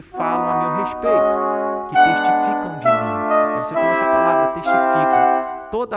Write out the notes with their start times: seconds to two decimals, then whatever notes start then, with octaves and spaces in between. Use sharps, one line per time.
0.14 B3 D#4 F#4
1.04 G#3 C#4 F#4 D#5
1.94 G#3 B3 D4 F#5
2.85 A3 D4 F4 E5
3.30 D#5
3.75 C4 E4 G4 E5
4.66 C4 E4 G4 F5
5.11 F#5